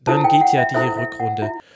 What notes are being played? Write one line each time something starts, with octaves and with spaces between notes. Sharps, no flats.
E4 A4 C5 A5
G5
F#5
E5
E4 A4 C5 E5
E5
F#5
E4 E5